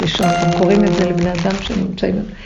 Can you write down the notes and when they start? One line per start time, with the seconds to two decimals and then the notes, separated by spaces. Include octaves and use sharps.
0.23 F3 F5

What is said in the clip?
לישון. גם קוראים את זה לבני אדם שנמצאים.